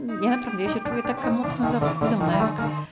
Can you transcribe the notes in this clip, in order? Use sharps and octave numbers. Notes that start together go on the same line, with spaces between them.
D#4
G4
G4
D#4 G4
D4
G4
D4
C4
D#4
D#3 D4
D3 D#3
D3 D#3
D3 D#3
D3 D#3
G3
D3 A3
D3 A#3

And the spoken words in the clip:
Ja naprawdę, ja się czuję taka mocno zawstydzona, jak,